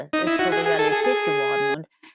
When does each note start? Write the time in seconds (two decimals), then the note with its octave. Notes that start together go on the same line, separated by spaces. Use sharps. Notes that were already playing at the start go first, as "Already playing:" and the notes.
0.13 D#4
0.27 E4
0.39 F#4
0.52 G#4
0.66 G#4
0.79 A4
0.92 G#4
1.04 G#4